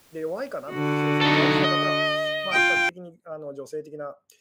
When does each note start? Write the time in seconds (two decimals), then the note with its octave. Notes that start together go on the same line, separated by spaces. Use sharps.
0.72 D3 F#4
1.21 D#4 A4
1.64 D#5
2.53 F4 G5